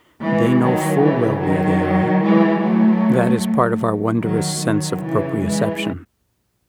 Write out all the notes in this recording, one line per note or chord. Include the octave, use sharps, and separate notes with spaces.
E3 G#3
D#3 F#3
C#3 E3
D#3 F#3
E3 G#3
F#3 A3
D#3 F#3
D#3 F#3
C#3 E3
E3 G#3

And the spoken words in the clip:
They know full well where they are. That is part of our wondrous sense of proprioception.